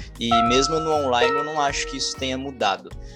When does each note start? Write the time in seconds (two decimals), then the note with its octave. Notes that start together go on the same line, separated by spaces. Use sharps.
0.31 F5 E6
1.21 A#4 E6 A#6